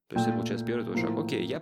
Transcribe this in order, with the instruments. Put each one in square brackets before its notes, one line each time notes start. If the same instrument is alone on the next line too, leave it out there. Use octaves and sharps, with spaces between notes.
[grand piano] A#2 A3 G5
A2 F3 A#3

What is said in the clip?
То есть это получается первый твой шаг. Окей, я